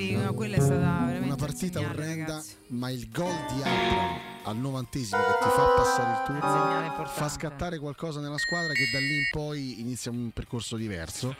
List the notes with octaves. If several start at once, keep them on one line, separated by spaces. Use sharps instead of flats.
G#2 B2
F1 G2 C#3 F3
B3
G#2
C2 D4 D#4 A5
F#3 A#3 F4 A#5
A#4 B4 F5 F#5
B3 C4 B4
C4 G5
G3 C#4 D#6
A#6
B6 C#7 F7